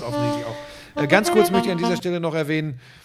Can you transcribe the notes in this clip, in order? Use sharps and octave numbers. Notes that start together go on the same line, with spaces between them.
D4
D4
D#4
F4
F#4
F4
A#3
A#3